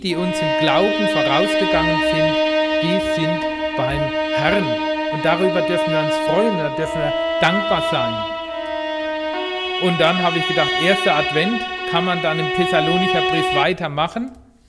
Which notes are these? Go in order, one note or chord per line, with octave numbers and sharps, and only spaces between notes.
D#4
D#4
D#4
E4
D#4
F#4
F#4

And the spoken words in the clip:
die uns im Glauben vorausgegangen sind, die sind beim Herrn. Und darüber dürfen wir uns freuen, da dürfen wir dankbar sein. Und dann habe ich gedacht, erster Advent, kann man dann im Thessalonicher Brief weitermachen?